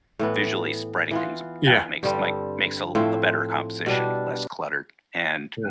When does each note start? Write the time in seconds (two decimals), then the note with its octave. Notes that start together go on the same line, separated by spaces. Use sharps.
0.19 A2 E3 B3
1.11 E3 B3 F4
2.03 G2 D3 G3 C4
2.95 A2 F3 C4 E4
3.86 B2 G3 D4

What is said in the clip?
visually spreading things Yeah. out makes like makes a, a better composition, less cluttered, and Yeah.